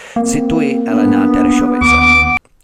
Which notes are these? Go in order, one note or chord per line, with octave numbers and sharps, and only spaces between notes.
A#3 C4
B3 D4
D#2 F#5 D6